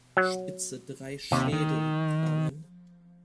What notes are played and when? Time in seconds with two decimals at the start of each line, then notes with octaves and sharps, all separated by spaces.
0.17 F#3
1.32 D#2 C3
1.53 D#3